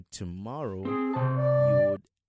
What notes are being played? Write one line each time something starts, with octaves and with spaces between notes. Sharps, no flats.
C4 G#4
C3 C4 A5
D5